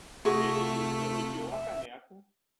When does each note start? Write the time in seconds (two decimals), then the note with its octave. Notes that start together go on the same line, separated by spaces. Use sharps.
0.25 C3 A3 F4 F#4 G#4
1.52 E5